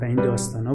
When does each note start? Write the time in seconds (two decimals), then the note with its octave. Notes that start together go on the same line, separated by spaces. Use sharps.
0.17 G3 B4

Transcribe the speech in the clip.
و این داستانا